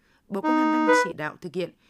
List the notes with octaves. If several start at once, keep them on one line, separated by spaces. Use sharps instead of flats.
D#4
B4